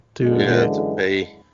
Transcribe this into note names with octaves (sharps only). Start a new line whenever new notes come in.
F#2 D3 E3 G#3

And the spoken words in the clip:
to Yeah, get to pay.